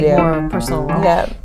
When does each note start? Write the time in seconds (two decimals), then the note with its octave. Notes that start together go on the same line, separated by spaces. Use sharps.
0.18 E4
0.33 D#3
0.53 A#2
0.67 C3
0.89 E3
1.03 A#5